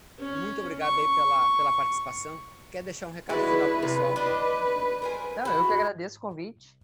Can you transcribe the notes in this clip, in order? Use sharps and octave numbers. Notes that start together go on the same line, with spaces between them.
C#4
C#6
G#3 D4 E4 F#4 B4
C3 B4
D4 D#5
A#4 C5 G#5
E4 F#4